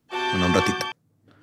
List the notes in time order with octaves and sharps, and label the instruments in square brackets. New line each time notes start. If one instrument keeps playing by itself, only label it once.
[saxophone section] C3 F#4 [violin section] A5 G6 [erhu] D6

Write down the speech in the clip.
en un ratito.